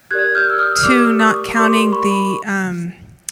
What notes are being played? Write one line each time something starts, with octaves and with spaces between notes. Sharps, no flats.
G4 A#4 D5 F#6 G#6
F6 G6
E6
D#6 F6
F6
G4 A#4 D5 D6 E6
C#6 D#6
G4 A#4 D5 C6 D6
B5 C#6